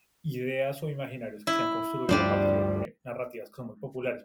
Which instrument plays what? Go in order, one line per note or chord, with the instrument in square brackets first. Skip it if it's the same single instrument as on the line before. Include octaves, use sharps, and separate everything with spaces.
[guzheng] E4
[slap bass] D2 G2 F3 [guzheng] G3 D4 C5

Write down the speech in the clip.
ideas o imaginarios que se han construido a partir de narrativas que son muy populares.